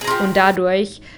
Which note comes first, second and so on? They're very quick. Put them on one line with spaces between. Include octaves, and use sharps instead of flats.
G#4 A#5 F4 G4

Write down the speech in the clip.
und dadurch